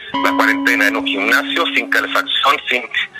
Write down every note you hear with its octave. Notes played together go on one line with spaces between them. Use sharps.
C#4 B5 C6